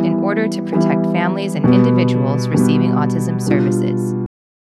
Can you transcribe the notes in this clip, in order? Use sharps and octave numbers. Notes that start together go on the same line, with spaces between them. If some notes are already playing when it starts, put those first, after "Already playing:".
Already playing: E3 G3 B3 E4
E3 G3 B3 E4
B2 G3 B3
B2 G3 B3
B2 G3 D4 F4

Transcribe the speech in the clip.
in order to protect families and individuals receiving autism services.